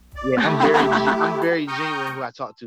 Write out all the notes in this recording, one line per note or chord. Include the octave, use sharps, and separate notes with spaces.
D5
A3 E4 G4
G5 A#5 C#6 D#6 F6 G6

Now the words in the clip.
yeah, I'm very, I'm very genuine who I talk to.